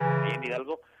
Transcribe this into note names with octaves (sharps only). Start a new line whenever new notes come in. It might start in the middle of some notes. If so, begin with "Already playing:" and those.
Already playing: C#3 E3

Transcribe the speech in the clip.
allá en Hidalgo,